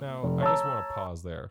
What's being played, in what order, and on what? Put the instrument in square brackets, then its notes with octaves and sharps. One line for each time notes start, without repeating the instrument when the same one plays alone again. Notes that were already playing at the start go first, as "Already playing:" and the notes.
[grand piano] F1
C#5 A5 A#5 E6